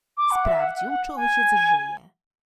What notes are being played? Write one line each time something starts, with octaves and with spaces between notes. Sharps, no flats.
D6
F#5
E5
F#5
F#5
F#5
G#5